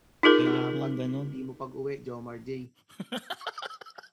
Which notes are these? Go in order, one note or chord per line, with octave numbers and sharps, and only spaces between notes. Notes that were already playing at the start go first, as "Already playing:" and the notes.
D#4 F4 G#4 A#4